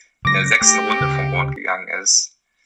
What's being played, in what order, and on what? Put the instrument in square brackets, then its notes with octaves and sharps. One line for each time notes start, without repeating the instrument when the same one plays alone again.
[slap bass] C#3 F#3 G#3 [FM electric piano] D6 A#6
[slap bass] A3 [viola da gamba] G4
[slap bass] D2 C#3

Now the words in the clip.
in der sechsten Runde vom Bord gegangen ist,